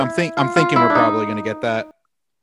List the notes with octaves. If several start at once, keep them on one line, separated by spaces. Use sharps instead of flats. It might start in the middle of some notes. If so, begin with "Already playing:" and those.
Already playing: E4
F4
F4
E4
D4
D#4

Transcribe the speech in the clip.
I'm think I'm thinking we're probably gonna get that.